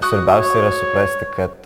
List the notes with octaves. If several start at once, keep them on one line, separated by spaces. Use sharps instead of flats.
F#4 D#6 F#6
C#5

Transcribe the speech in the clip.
svarbiausia yra suprasti, kad